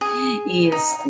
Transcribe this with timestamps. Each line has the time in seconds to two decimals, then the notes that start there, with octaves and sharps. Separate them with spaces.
0.01 G#4
0.72 D#4